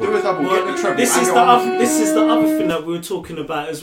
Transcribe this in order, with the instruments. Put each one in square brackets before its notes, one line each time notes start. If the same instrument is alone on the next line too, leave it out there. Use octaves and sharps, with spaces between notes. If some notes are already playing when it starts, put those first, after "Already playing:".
Already playing: [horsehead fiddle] F#4
F#4
F4
F#4
D#4